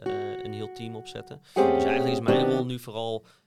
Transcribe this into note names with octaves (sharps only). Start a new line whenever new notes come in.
F#4
A3 C4 C#4 G4 G#4 F#5
D#3 B3 C4 D4 F#4 G4